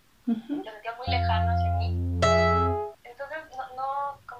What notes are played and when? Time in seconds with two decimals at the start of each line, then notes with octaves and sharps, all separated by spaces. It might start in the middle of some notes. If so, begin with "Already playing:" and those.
1.07 F2 F5
2.22 G#4 E5